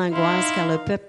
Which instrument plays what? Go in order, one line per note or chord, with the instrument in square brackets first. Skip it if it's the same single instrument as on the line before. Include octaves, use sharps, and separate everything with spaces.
[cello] D#4 [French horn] E4 [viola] F5 [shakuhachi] C6